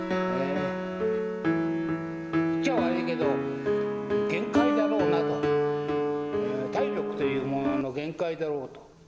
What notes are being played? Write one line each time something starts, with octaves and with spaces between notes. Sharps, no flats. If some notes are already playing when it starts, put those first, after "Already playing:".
Already playing: F#3 E4
F#3
F#3
A3
E3
E3
E3
B3
C#3
G#3
G#3
D4
D3
D3
D3
G#3
G#3
C#3
D4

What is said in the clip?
えー、言っちゃ悪いけど限界だろうなと、えー、体力というものの限界だろうと